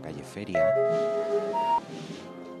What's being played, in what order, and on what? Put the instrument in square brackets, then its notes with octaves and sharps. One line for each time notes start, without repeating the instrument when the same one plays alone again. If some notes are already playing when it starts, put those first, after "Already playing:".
[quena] C#5 [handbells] E5
[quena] G#4
A#5